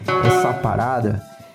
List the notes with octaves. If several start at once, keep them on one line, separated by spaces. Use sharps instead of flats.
F#3
F#3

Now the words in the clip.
essa parada,